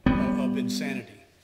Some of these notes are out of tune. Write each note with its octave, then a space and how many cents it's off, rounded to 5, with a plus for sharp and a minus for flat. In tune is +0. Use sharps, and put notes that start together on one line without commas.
G3 +15 B3 +0